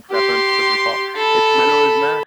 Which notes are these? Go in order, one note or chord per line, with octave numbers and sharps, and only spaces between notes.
G4 C6
A4 B5